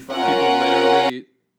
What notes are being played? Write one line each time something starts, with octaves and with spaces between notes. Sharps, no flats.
C#4 F4 A#4 C#5 F#5